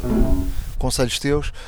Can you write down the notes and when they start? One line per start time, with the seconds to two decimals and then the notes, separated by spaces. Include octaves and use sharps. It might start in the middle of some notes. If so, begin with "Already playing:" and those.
0.03 B2
0.10 A2
0.16 C3
0.23 F#2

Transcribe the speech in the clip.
conselhos teus,